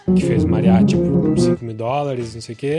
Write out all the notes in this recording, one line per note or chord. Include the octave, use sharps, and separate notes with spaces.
D#2 F#3
C#3 F3
F2 D#3
C#3 F3
F#2 F#3
C#3 G#3
F#3
D#2 F3
C#3
F3
C#2 D#3
B2 F3